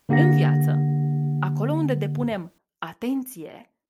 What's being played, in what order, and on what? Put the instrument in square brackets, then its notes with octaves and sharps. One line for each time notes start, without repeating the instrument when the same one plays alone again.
[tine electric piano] D3 A#3 G4 F#5 A#6